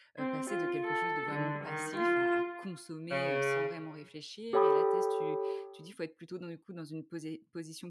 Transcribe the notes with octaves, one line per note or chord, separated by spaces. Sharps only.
C4
F4
A4
D3
D#3
F4
C#3
G4 A4 C#5 G5 B5 D#6